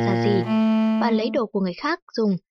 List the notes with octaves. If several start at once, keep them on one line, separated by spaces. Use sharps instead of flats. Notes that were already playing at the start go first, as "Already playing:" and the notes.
Already playing: A#2
A3